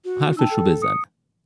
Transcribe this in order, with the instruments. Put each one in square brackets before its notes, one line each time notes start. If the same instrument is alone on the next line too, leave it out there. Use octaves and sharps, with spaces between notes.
[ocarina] F#4
[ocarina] D#4 [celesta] G5 A5 E6
[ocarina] A4
[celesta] D#6 C#7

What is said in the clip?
حرفش رو بزنه.